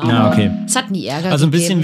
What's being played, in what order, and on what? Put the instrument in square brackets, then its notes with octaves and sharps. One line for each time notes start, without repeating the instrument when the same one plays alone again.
[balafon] E4
B3
A3
F3
G#3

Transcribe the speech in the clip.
Aber Ja, okay. es hat nie Ärger Also ein bisschen gegeben.